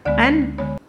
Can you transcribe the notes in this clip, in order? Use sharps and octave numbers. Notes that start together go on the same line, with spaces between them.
D2 D3 G#3 B3 D5
D3 G#3 B3 C#5